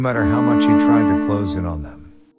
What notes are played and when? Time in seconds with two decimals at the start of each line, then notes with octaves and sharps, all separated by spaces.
0.13 A3 D4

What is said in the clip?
matter how much he tried to close in on them.